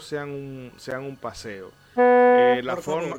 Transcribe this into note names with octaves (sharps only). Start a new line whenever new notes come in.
B3